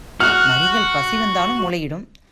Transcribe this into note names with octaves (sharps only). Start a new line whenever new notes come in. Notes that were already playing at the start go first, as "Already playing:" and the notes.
F#4 F6 F#6